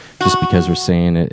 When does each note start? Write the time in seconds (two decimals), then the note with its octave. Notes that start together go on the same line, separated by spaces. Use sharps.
0.21 F#4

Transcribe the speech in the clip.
just because we're saying it.